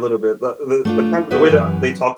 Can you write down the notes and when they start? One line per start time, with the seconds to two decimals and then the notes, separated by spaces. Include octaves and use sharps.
0.85 A3 D4 F4
1.30 B3 F#4 G4 B4 E5
1.49 F#2 E3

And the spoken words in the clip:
little bit. The the, the, con- the way that they talk